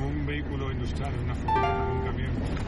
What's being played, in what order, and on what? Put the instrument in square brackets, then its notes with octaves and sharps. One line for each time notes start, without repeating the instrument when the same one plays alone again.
[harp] A5
G4
F5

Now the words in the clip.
un vehículo industrial, en una furgoneta, en un camión,